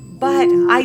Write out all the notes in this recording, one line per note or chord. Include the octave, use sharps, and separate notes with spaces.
F4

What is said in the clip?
but I